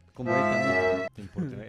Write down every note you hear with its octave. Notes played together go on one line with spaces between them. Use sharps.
G#2 F3 E5
F#2